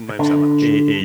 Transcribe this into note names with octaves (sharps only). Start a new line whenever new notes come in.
D3